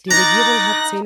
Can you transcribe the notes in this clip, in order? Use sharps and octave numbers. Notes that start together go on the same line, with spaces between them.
D#4 A#5 D6 F#6 A6 A#6